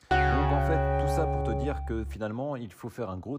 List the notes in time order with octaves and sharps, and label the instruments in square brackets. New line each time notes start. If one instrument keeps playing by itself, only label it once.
[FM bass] C#2 [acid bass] C#3 [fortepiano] F#4 [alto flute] G5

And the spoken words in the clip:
Donc en fait, tout ça pour te dire que finalement, il faut faire un gros